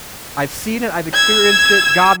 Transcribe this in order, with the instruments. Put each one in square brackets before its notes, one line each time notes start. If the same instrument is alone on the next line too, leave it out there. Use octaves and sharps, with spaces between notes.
[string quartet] E6 G#6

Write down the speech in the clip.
I've seen it, I've experienced it, God